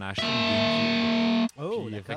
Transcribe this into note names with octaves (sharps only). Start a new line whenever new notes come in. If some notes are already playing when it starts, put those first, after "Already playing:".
A#3 E5